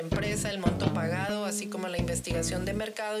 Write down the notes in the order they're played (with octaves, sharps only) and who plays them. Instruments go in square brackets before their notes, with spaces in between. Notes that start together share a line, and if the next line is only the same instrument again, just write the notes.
[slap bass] G1 C3 E3
A1 F#2 A2 A3
G#2 D3 G#3 A3
G#3
B1
A#1 E3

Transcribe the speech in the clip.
empresa, el monto pagado, así como la investigación de mercado